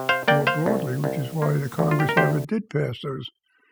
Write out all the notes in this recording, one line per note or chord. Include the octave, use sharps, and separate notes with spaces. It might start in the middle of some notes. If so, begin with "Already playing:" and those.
Already playing: C3
C5 F5
A#3 D5 G5
C5 F5
C2
C2
A#3
D2
F4
G4
A#4
D2 G4 C5